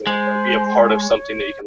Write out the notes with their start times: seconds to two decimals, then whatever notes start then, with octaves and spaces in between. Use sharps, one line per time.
0.07 G#3 C5
0.78 C#5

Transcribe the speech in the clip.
and or be a part of something that you can